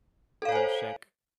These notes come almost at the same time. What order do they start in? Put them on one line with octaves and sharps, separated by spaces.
A4 F5 C#5 G#5 C5